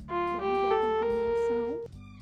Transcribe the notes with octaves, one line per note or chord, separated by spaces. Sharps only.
F4
G4
A4
A#4